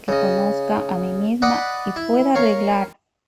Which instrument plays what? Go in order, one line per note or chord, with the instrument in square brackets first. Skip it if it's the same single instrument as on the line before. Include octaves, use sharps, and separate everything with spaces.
[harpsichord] C#3 D#5
B4 D5 D#5 F#5 B5 D#6
E4
A#4 C#5 F5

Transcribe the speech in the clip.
que conozca a mí misma y pueda arreglar